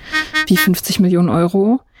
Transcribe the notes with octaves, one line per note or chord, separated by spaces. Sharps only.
D#4
D#4
D#4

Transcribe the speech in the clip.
wie 50 Millionen Euro,